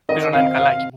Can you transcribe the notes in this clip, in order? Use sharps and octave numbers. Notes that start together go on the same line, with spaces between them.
D#3 D#5
C4 F5
C3 F5